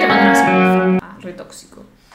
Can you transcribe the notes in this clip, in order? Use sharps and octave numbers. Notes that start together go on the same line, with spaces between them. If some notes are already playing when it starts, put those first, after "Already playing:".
Already playing: F#4
A#3 C#4
F#3